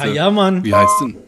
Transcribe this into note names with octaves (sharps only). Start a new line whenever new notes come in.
D#5 C6